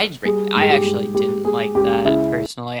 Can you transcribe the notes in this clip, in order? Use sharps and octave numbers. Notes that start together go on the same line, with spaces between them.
G3 G#4
G#2
G#4
G4
G#2
G#3 G4
G#3 G#4
C#2 G4
C#3 E4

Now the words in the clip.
I I great. I actually didn't like that personally.